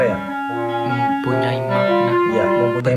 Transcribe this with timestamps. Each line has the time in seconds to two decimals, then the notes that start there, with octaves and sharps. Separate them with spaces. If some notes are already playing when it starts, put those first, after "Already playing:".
Already playing: G3
0.08 C#4
0.28 C#4
0.49 A#2
0.68 C#4
0.89 C#4
1.08 C#4
1.29 C3
1.49 C3
1.69 G3
1.89 F4
2.09 F4
2.29 G3
2.48 F4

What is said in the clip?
ya? Mempunyai makna ya mempunyai